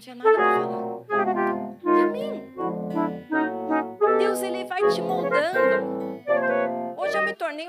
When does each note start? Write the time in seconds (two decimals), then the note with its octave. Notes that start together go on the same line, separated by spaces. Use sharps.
0.24 A4
0.35 A#2 F#3 A3 C4 F#4 G#4
1.10 C3 F3 G#3 B3 G#4
1.18 G4
1.28 F#4
1.35 F4 G4
1.83 F#2 D#3 G#3 D#4 F4
2.57 F2 D3 F3 G#3 B3 E4 F#4
2.94 D4 E4
3.31 A2 F#3 A#3 C#4 D#4
3.68 C#4 D#4
4.01 G#4
4.05 B2 G#3 B3 G4 A4
4.79 E2 C#3 F3 A3 F#4 G#4
5.17 C5
5.24 C#5
5.31 A#4 C5
5.54 A2 E3 G3 C4 A#4 C5
6.27 C3 F3 A#3 D5
6.35 C#5
6.42 C5
6.49 B4 C#5
7.02 F#2 D#3 G3 D5
7.14 D#5